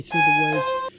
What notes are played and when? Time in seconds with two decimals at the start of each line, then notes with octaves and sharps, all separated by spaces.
0.12 G#5
0.55 C5